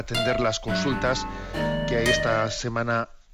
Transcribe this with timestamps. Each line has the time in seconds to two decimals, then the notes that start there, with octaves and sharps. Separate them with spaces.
0.14 E5 F5
0.68 G2 F#3 E5 F#6
0.91 F1 G2 A5
1.54 D#3 G#3 A#3 D5
2.06 D#5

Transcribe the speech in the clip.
atender las consultas que esta semana